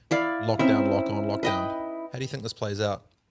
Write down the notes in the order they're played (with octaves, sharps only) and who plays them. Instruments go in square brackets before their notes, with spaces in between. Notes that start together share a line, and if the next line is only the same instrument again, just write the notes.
[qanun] E4 D5 F5
[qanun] C4 E5 [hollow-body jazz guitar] C#4 D#4 E4
[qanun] B4 D#5 G5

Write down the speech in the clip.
lockdown, lock on, lockdown. How do you think this plays out